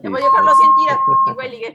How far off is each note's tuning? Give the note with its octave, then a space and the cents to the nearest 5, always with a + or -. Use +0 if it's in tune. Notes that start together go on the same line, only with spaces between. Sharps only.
C6 +40